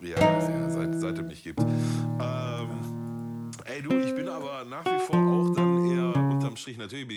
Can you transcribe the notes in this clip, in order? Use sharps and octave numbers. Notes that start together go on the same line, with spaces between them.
E3 D#4
A#2 D#3
C4
F#4
F3
F3
C#3